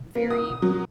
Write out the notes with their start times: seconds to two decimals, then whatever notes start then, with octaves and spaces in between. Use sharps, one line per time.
0.15 A#3
0.30 D#6
0.62 F#3